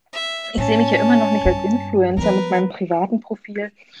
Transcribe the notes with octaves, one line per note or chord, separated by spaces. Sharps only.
E5
A2 C#4 A5
G2
F3 B3 A#4 B4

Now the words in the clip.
ich sehe mich ja immer noch nicht als Influencer mit meinem privaten Profil.